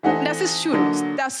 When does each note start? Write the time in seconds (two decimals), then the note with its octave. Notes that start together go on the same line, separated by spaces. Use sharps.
0.03 E3 A3 C4 D#4 F#5
0.72 D3 F#3 A#3 D#4